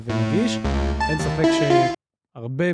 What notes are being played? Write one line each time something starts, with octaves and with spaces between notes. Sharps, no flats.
A2
C#2
A5
D#2
E4
F4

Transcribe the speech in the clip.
ונגיש אין ספק שהרבה